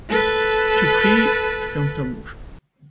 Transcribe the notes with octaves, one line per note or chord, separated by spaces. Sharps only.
A4 B4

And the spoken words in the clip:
Tu pries, tu fermes ta bouche.